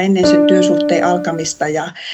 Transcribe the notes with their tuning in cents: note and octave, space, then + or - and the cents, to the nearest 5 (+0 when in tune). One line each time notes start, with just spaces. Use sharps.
D4 +10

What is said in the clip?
ennen sen työsuhteen alkamista ja,